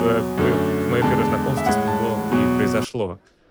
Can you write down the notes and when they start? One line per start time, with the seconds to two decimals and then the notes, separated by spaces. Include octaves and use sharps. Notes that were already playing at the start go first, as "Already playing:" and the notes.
Already playing: E2 B2 F#3 G#5
0.38 F#2 D3 A3
1.02 E2 D3 G#3 A5
1.23 A5
1.57 E5
1.66 A2 G#3 F#5
1.88 A5
2.31 E2 B2 F#3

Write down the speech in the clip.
э, мое первое знакомство с пинболом и произошло.